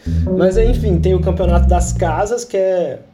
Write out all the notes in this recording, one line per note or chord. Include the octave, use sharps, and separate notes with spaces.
E2
F#3
D#1
D#2
C2
A#1